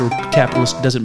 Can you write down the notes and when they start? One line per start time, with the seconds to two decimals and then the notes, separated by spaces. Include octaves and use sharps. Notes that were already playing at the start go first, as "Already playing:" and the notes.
Already playing: C3
0.11 G5
0.18 G3
0.33 E5
0.47 E2
0.55 E4